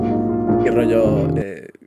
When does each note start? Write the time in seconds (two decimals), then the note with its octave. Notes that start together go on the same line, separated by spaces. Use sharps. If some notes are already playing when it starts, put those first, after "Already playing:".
Already playing: A#1 G#2 F#3 A#3 F4
0.10 D#4
0.29 F4
0.47 A#1 A#2 F3 A#3 F4
0.77 D#4
1.00 C4
1.04 F2 C3 D#3 C#4
1.24 F4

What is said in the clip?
Y rollo, eh,